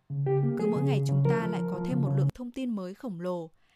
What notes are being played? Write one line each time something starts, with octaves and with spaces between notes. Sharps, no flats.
C#3
C#3 G4
A#3
F3 G#4
C#3
C#3
C#3
F3 A#4
F3
F3
F3
C#3
C#3